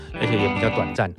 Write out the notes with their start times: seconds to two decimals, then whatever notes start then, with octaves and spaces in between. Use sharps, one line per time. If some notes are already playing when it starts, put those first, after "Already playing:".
0.14 E3 G3
0.22 D4
0.39 G2 B3
0.56 D4
0.64 D3 G3
0.73 B3